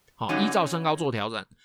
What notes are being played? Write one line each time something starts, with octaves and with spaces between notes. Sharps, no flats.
G2 D3 F#3 C#4 D#4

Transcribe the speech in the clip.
好，依照身高做调整。